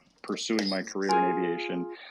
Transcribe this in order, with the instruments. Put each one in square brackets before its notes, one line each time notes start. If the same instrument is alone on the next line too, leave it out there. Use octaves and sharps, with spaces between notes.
[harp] F4 G#4 [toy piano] G#5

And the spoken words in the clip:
pursuing my career in aviation,